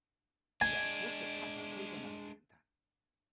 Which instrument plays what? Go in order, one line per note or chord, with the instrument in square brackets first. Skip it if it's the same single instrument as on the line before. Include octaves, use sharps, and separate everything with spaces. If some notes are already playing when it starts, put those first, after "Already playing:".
[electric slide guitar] G#3 D4 [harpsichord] G#5